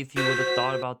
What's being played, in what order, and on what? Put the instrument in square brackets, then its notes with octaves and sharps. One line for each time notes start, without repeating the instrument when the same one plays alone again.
[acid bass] F#4 [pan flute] C5 [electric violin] B6